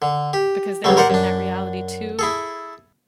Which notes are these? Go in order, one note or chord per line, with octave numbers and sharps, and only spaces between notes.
D3
G4
C#2 A2 F#3 G3 A3
A#4 C5 D5 F#5
F#2 D4
E4 G#4 A4